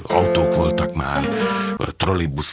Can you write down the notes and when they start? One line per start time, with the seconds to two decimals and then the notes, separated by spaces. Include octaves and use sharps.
0.10 F3 A3
1.15 C#4
1.23 A#3
1.32 A3
1.40 G3 A#3